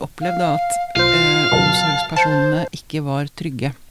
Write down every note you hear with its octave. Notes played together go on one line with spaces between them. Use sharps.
F5
C2 F4 C5 F5
C#2 F#2 B2 A5
C5 A5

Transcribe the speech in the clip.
opplevd da, at eh, omsorgspersonene ikke var trygge,